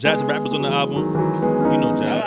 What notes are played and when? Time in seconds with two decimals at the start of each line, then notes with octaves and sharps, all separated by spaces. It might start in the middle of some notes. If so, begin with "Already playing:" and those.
0.05 G#3 B3
0.51 G#3
0.60 F#3
0.68 E3 G#3
0.96 D#3 F#3
1.15 E3
1.19 D#3 F#3
1.42 G#3 B3
1.60 C#4
1.65 B3 D#4